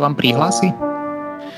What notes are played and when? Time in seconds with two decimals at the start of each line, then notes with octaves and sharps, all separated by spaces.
0.24 A#2
0.81 D4